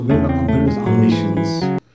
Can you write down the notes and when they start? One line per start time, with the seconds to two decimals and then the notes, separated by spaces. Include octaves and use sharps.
0.10 E2 C#3 A3
0.29 C4
0.48 A3
0.68 G#3
0.86 G#2 F#3
1.12 E3
1.37 E3
1.62 C#3 F#3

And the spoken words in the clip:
where, do, where does omniscience?